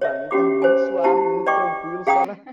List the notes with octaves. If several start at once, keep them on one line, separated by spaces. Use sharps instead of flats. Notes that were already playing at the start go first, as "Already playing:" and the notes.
C#5 D#5 E5
C#4 F#4 G4 D6
C5 C#5 G#5
E4 F#4 G4 A5
D5 D#5 G5 C#6 D6
G#4 F5 G5 A#5 D#6